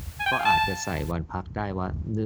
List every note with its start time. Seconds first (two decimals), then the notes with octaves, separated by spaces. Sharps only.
0.20 G#5
0.26 G5
0.32 G#5
0.39 F5
0.45 A5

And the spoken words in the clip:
ก็อาจจะใส่วันพักได้ว่า